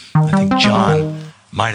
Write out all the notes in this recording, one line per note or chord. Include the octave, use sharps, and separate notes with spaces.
D#3
G3
C4
G#3
G3
D#3